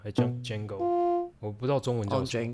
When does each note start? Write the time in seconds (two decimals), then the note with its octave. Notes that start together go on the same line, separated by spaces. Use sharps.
0.18 B2
0.80 F4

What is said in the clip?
还是 Django Django？我不知道中文叫什么。